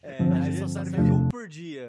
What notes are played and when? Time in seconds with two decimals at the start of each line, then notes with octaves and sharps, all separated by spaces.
0.19 G2 D3 F3 C4
0.98 E2 C3 F3 A3 D4